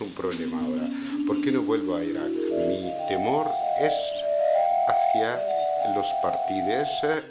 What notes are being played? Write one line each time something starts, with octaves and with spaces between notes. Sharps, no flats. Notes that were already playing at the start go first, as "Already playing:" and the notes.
C4
B3
B3
C#4
D4
E4
E4 F#4
G#4 A#4
D5 E5
D#5 F5
F5 G5
E5 F#5
F5 G5
E5 F#5
D#5 F5
D5 E5
D5 E5
D#5 F5
F5 G5
E5 F#5
F5 G5
E5 F#5
D5 E5
E5 F#5
F5 G5
F5 G5
E5 F#5
E5 F#5
F5 G5